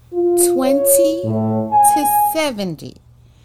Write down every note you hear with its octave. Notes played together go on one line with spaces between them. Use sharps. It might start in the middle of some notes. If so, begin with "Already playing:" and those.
F4
C#5
A2
G#5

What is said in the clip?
twenty to seventy.